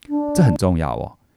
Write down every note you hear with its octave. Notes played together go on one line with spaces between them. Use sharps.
D4